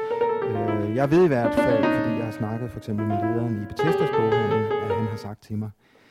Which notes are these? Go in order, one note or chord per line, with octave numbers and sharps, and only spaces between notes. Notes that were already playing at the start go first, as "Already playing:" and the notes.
Already playing: A4
A#4
A#4
A4
G4
F4
E4
D4
D4
C#4
D#4
E4
F4
E4
G#4
G4
G#4
A4
G#4
A4
G#4
A#4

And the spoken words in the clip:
Øh, jeg ved i hvert fald, fordi jeg har snakket for eksempel med lederen i Bethesdas boghandel, at han har sagt til mig,